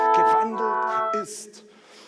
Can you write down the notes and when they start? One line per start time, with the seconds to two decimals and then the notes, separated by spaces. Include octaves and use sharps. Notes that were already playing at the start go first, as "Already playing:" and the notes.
Already playing: B3 E4 A4
0.50 A3 F#4 B4
0.86 E5